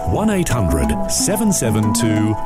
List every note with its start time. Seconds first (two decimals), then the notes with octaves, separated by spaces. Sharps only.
0.11 F2 C3
0.30 F1
0.50 F2 C3
0.69 C2 C4
0.82 A3
0.88 A#2
0.94 G3
1.08 C2
1.20 C4
1.27 A#2
1.45 A1
1.65 G2 D3 A3
1.84 A1 A#3
2.03 D3